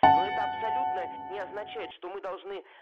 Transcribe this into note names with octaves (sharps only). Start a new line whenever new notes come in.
F#5 A5